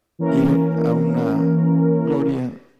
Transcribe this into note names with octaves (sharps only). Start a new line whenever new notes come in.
E3 A#3 C#4 A#4